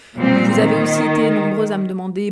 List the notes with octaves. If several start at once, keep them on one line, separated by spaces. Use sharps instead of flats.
A#2 G3 C4
D#3